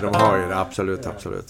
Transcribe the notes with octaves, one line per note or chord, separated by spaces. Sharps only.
F3
C4
G3